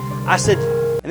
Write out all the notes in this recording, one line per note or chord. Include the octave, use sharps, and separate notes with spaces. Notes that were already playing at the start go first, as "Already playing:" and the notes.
Already playing: D2 C3 G3 C6
D5
C5
G2 D#3 A#3 G#4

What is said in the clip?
I said, and